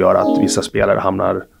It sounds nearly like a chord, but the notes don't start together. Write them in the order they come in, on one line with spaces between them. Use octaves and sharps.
G#4 D#4 C#4 A#3